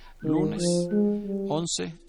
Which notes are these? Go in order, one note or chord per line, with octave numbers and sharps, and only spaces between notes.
D#3
F3
G#3
G3